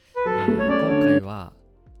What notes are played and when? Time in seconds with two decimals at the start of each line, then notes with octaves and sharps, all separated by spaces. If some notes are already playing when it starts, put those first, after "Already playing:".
0.16 B4
0.25 F#3 A4
0.48 A3
0.59 C#5
0.68 C#4 D5
0.90 D3 C#5